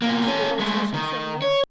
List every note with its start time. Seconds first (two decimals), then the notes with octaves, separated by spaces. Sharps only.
0.02 B2 A#3
0.26 C#4 A4
0.59 G#3 A3
0.94 D#3
1.42 C#5